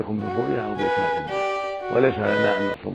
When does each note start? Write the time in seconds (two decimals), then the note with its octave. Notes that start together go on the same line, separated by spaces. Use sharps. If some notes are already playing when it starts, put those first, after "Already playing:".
0.21 F#4
0.77 B4 G#5
1.29 G4 D5
1.81 F#4
2.24 B4 D#5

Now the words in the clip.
يكون بالرؤيا أو بإكمال العدة وليس لنا أن نصوم